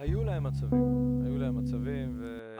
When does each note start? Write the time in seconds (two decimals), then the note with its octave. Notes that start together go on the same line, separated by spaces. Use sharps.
0.07 C#2
0.72 B3